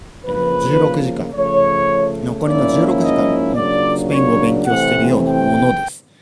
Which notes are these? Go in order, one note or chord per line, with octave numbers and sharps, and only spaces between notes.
C#3 F3 A#3 B4
C#3 F3 A3 C#5
G#2 F3 A#3 C#4 E4 D5
D#5
C#3 F#3 A#3 D4 F4 D5
C#5
C3 E3 A3 C4 F#5
G5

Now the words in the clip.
え16時間。残りの16時間もうスペイン語を勉強しているようなものです。